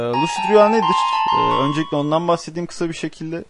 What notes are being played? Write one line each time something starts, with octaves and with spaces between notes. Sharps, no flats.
G#5 A#5
G#5
G5 A5
G5 A5
A#5 C6
G#5 A#5
A5 B5
A#5 C6
B5 C#6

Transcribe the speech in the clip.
lucid rüya nedir? Ee, öncelikle ondan bahsedeyim kısa bir şekilde.